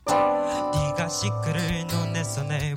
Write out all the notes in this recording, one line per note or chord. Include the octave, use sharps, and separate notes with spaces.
B3 C4 D4 D5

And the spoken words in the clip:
네가 시크를 논내서 내